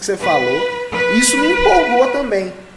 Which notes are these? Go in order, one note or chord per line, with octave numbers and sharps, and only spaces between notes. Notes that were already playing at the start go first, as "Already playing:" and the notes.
B4
B4